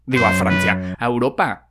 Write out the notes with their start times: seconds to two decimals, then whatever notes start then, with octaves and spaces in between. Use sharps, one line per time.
0.16 F#2 C5
0.49 B4